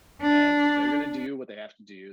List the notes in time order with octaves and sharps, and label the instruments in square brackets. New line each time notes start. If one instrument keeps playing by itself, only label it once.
[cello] D4